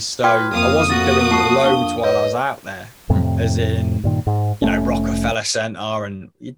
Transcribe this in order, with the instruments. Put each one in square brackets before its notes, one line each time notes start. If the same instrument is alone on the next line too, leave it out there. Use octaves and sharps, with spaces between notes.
[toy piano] F4 G5 D6 [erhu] B4 [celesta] C6 F6 G#6
[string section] F2 A#3 D#6 [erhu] F5
[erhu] F#4 [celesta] A6 A#6
[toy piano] F4 C#6 [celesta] A5 C7
[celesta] D4 F5 G7 [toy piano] A5 C#6
[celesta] B4 [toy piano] C#5 [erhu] D#5
[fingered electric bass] F2 A2 C3
G2 A#2 D#3
G#2
F1 A3 C#4